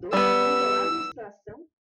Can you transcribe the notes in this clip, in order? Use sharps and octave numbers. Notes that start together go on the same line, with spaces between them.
G3 B3 E6